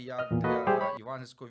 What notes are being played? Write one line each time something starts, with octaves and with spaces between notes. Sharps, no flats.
D#5 F6
E2 A#2
A#3 F#4 A4 B4 D#5
G3 G4 G#4 C5
C#5 B5